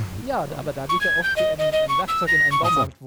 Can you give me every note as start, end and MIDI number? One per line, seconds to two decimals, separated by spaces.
0.89 1.00 85
1.01 1.23 92
1.23 1.34 91
1.36 1.53 75
1.59 1.69 75
1.73 1.87 75
1.89 2.01 85
2.08 2.24 88
2.27 2.50 94
2.52 2.62 85
2.64 2.82 87